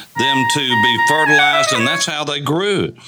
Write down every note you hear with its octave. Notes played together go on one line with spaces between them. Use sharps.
A#5
A#5
A#5
A#5
G#5
F#5
E5
D#5
B4
C#5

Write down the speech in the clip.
them to be fertilized and that's how they grew.